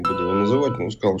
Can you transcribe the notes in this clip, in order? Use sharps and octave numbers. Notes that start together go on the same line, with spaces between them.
B4 E6